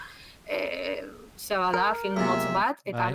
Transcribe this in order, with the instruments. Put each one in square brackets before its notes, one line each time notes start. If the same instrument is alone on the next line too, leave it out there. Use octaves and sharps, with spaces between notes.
[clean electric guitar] A#4
[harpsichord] C#2 C3 [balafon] F#3 A#3 B3 [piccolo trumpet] E5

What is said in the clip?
e, zeba da, film motz bat, eta Bai.